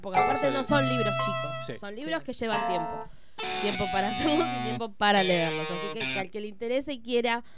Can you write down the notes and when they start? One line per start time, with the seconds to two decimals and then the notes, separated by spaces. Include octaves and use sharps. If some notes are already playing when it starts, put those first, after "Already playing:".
0.15 G#4 A4 F#5 G#5
0.69 C3 A#3 E5
1.19 C6
2.52 F2 A3 A#3 A5 A#5
3.39 F#4 A4
3.72 B2 F#5
5.18 D#3
6.01 C3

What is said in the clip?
Porque Para aparte hacer no son libros chicos, Sí. son libros Sí. que llevan tiempo. Tiempo para hacerlos y tiempo para leerlos. Así que, que al que le interese y quiera